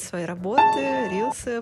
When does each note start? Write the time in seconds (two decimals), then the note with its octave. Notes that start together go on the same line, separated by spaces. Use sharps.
0.58 A5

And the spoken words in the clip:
свои работы, рилсы